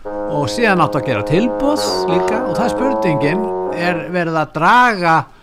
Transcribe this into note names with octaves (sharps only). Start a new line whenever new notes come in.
G#2
G#2
F#2
F#2
G#2
G#2
A2
F#2
G#2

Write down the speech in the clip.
og síðan áttu að gera tilbúð líka og það spurningin er verið að draga